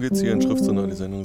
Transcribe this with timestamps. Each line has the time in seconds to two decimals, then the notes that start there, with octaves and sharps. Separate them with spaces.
0.11 G3
0.35 C4
0.60 G3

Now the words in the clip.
geht's hier in Schriftsender, die Sendung